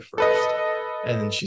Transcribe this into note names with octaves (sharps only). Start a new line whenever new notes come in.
A4 B4 D#5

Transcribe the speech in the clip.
first? And she